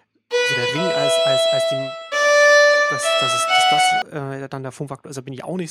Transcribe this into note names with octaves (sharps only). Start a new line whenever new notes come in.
B4
E5
D5
E5
F#5